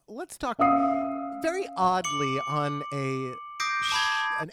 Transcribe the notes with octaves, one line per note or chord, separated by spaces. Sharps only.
C#4 E5 F5 D#6 C7
D6 C#7 F#7
D6 D#6 G6 A#6 C7 D7
A5 B5 G#6